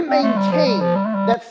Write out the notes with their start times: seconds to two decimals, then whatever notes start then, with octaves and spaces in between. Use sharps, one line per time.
0.09 C4
0.23 A3
0.37 G3
0.52 F3
0.66 G3
0.81 F3
0.95 G3
1.05 A3
1.15 G3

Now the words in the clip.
maintain that